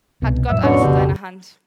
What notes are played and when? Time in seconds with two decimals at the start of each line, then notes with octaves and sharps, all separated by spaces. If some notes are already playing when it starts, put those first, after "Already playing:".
0.22 C2 B2
0.50 F1 A2 F#3 E5
0.63 B2 D3 C#4 D4 C#5
0.84 F1 B1 C#3 G4